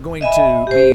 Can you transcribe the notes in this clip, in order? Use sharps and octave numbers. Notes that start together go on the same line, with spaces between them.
D#5 E5 G#5 B5
E5
G4 C5